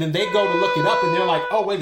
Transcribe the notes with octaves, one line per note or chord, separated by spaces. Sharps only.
B4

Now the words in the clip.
then they go to look it up and they're like, oh, wait